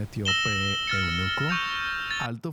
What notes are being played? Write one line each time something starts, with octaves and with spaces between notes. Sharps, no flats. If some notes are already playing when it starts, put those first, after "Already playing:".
E6 A#6 E7 G7
F6 A6 C#7
C#6 G6 C#7 F7
A6